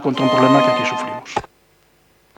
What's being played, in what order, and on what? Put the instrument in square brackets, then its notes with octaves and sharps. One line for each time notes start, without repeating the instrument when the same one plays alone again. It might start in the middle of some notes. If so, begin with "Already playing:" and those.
[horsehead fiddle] B3 A5 [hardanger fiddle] D#5 C6